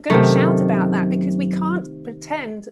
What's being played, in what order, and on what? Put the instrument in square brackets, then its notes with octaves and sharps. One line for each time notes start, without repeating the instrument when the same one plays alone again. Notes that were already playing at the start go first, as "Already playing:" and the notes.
[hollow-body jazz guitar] F#2 [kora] C3 D#3 A3